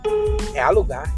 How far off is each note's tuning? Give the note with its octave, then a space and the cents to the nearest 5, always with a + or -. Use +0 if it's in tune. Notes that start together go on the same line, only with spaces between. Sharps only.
G#4 +25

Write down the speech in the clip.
é alugar.